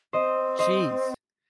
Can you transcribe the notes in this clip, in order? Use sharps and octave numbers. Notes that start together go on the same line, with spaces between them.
C4 C5 D#5
C5 D#5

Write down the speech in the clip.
geez,